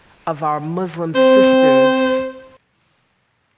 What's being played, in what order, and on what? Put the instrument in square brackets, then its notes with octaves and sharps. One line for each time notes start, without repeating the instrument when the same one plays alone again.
[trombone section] C4 [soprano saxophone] C5